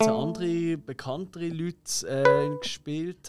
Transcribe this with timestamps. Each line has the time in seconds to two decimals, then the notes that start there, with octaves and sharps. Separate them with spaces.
0.01 A3
2.25 B4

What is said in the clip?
zwei andere bekanntere Leute äh, gespielt